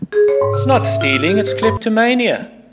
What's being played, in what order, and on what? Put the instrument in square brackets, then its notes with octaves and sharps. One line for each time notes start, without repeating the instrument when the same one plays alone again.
[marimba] G#4
C#5
G#2
C3
C#4
E5
F4
E6
G4
C5
G2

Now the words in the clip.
It's not stealing, it's kleptomania.